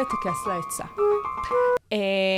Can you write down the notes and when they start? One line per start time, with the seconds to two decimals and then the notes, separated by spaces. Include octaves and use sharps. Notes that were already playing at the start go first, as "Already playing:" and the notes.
Already playing: C#6 D#6
0.10 C6 D6
0.28 C6 D6
0.45 C#6 D#6
0.98 G#4 D6 E6
1.11 C#6 D#6
1.25 C6 D6
1.37 C6 D6
1.51 B4 C6 D6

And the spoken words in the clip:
לטכס לעצה. אה,